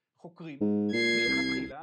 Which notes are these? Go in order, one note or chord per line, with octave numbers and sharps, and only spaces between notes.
G#2
A#2 G#6 C7
C2